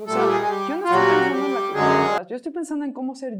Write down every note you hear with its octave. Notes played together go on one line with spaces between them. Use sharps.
A#2 G3 A3 A4
G4
G#3 G#4
G#4
G3 G4
F4
A#2 F#3 G3 F#4
G3 G4
F#2 D3 F#3 G#3 G#4